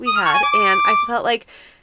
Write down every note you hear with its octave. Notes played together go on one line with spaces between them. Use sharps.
D#6
F6
C#6
G#5
D6